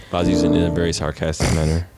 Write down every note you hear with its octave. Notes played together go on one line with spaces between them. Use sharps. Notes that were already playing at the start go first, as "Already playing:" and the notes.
C3 A3 A#3 D4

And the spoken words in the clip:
I was using it in a very sarcastic manner.